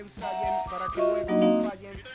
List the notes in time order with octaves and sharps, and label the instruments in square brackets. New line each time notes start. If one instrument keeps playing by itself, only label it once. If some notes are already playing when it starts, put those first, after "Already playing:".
[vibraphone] E5 F#5 A#5
D6 D#6
F4 F#4 D#5 E5 C#6
F#3 A#3 D4 D#4 F#4 D#5
A#3 C4 D#4 F#4 D#5 F5